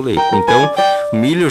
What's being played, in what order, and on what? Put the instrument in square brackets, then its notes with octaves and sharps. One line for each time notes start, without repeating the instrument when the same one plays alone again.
[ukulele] A#4 [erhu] G5
[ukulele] A#4
[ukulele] B4 [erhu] G#5
[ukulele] D5
[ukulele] D5 [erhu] G5